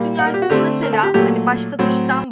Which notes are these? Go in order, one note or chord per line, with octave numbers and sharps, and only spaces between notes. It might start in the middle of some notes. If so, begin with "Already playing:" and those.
Already playing: A#2 G3 A#3
F#5
A#4
G4
F#4
D3 A3 C4 G4
A#4
A4
G4
A#2 F#3 A3 G4
A2 F#3 C4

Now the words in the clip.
dünyası mesela hani başta dıştan